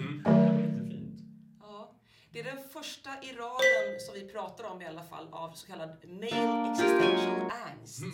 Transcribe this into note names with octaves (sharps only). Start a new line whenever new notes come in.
D#3 F#3 A3 G#5
C5 B6
A#3 D4
F4 G4 G#4 A#4
F#3 G#3 G#5